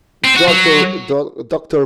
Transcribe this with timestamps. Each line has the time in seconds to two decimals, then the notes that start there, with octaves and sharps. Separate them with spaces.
0.24 C4
0.36 F#4
0.48 F#3